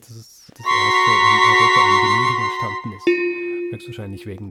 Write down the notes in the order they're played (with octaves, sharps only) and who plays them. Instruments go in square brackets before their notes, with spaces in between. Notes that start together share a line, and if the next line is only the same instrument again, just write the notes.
[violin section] F#4 A#5 B6 [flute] C6 [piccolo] C#6
[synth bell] F4